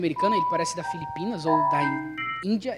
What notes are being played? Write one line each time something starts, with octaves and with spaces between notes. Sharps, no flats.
B5
G5 A#5 G6
E5 G5 A#5 B5 G#6 A6
D#4 G6 C7
E6 A#6 C7 D7 F#7